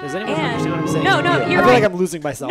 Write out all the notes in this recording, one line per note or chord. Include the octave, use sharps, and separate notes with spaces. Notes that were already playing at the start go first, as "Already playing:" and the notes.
Already playing: F#4
D#3 G#4
F3
C3 D#3 C5
D#3
C#3 F3 C#5
F5
C#3 F3 D#5